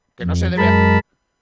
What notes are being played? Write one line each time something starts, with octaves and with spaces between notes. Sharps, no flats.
F2
F#2 G#3 A#4 A5 B5